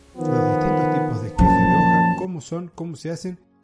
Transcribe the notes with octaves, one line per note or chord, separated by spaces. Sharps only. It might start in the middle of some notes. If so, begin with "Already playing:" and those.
D#3 F3 B3
F#2 A#2 F3 F#3 A5